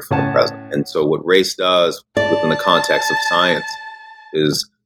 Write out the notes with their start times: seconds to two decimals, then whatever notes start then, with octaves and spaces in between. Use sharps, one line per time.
0.11 A2 C#4 F#5 A5
2.17 D5 A5